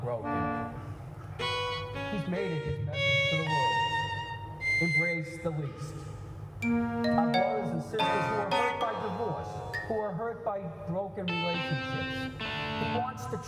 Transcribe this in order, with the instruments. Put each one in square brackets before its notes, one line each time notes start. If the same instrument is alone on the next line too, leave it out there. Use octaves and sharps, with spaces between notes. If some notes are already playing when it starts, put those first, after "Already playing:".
[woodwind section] D3 A#3 D4
[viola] B4 C#6
C#4
A#4
[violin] C#5
A#5
C7
[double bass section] A#3 [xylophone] D7
[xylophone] D#5
C#5 F#5
[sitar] C#3 F3 [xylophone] D#5 A5 B5
[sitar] B3 [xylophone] C#5 A5 A#5
[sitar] G#2 [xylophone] D6
[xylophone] A6 A#6
[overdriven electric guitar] A4
C4
A3 D4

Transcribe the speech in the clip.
broken. He's made it his message to the world. Embrace the least. Our brothers and sisters who are hurt by divorce, who are hurt by broken relationships. He wants the